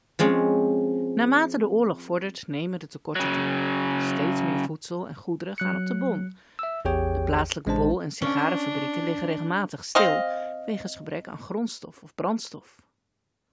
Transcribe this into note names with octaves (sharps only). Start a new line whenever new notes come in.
F3 G#3 C4 C#4
C#3 F#3
F#3 F#6 C#7
E5 E6
A1 E2 G4 G#4 C#5 G5
A1 G#3 D4 C5 A5
C#4 D4
C4 D#5 F5